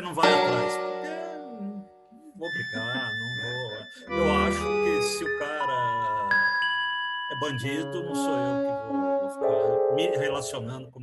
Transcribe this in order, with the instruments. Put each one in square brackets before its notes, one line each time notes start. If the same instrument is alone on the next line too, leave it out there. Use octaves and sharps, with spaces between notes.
[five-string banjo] F#3 D4 A#4
[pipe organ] A6
D#2 G3 F4 B4 B5 D6
G#4 D#6
[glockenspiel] A6
B5
G#6
F#7
[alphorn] C#3
C#4
C#4
[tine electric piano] G#4 A4 C5 D5 E5 G5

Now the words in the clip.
não vai atrás? Porque não vou brigar, não vou. Eu acho que se o cara é bandido, não sou eu que vou, vou ficar me relacionando com